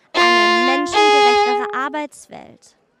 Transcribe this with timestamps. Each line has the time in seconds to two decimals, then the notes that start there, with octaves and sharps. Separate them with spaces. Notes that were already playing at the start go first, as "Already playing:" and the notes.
0.15 F4
0.93 G#4